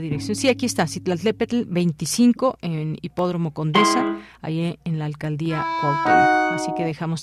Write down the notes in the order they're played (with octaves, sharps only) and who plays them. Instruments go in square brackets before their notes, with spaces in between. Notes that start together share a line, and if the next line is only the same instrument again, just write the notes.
[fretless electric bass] G#2 C#4
[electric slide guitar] G#3 E4 [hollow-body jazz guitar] C6
[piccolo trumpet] E4
[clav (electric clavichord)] D#4 F#4 [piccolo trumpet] F#5